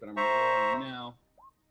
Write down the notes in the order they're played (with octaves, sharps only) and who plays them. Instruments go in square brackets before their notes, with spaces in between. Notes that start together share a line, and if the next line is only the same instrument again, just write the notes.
[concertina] C5 E5 A#5 C#6